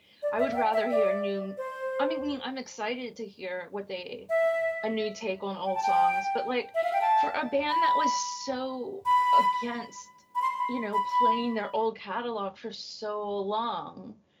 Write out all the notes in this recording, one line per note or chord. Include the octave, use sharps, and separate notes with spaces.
D5
E5
F5
G5
E5
D5
C5
E5
G5
A5
G5
E5
F5
G5
A5
B5
B5
B5
C6
B5
B5
B5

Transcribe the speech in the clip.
I would rather hear new I mean, I'm excited to hear what they a new take on old songs, but like for a band that was so against, you know, playing their old catalog for so long,